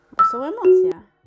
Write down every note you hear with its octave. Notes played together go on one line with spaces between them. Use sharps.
E6
F#4